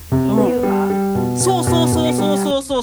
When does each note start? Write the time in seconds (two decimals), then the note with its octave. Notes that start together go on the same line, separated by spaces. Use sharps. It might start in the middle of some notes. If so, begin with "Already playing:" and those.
0.12 C3
0.38 B3
0.63 G3
0.90 G3
1.15 B2
1.40 B2
1.67 B2
1.93 B2
2.18 G3